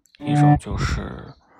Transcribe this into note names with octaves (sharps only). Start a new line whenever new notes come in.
D3